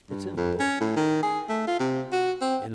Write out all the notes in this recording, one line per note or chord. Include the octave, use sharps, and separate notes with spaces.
G2
F2
C#4
A2
D#3
G#4
A3
F4
C3
F#4
C4